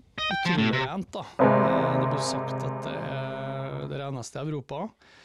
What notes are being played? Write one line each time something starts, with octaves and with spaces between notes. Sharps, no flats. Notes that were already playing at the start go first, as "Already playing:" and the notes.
D#5
G5
F3
A2
C3
G#1 C3 G#3